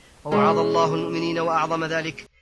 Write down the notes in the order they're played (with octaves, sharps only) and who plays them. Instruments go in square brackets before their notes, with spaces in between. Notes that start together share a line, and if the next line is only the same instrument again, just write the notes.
[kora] B2 G#3 C#4